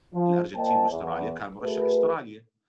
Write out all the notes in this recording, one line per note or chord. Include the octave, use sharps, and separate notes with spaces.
F3
A#2 A#3 C5 D#5 G5 A5
E2
A3 F#4 G#4 A#4 B4